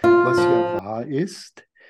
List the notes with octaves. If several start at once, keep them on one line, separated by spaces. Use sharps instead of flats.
F4
F3